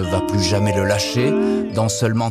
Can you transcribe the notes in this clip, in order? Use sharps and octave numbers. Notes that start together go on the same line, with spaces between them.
F#3 D4 D#4 F4 D#5 A#5
C5 D5 D#5 A5
D4 A4
A3 C4 D4 F4 G4 D#5
B4 D5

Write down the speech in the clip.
va plus jamais le lâcher. Dans seulement